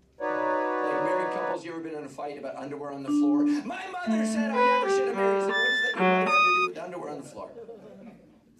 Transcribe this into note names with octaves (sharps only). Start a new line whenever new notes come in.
D#4 F#4 B4 C#5 D5
D4
A3
B4
G4
G3
A6
F#3
D#6